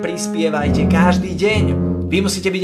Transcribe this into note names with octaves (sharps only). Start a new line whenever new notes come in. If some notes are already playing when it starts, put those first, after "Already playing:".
Already playing: G#3
F1 E2 C3 F#3
F#1 F2 C#3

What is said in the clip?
prispievajte, každý deň. Vy musíte byť